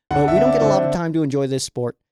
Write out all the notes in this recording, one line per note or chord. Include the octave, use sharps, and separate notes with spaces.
D3 F#5
E5
C4
D5
D3 C5